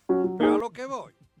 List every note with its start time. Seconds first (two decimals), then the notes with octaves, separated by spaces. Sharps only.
0.09 F#3 C#4 F#4
0.24 F#3
0.40 A#3 D#4 G#4